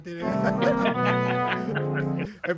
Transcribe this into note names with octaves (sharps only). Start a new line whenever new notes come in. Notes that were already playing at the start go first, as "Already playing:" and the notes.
C3 D#3 G3 A3 C4
A#3
B2 F#3 A3 B3
D3 F3 G#3 C4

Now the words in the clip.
tiene. en